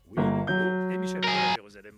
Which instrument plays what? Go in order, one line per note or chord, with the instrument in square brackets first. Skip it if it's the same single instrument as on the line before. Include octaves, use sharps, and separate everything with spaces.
[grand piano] G1 A#3
F#3 G6
[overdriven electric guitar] G#4 A#4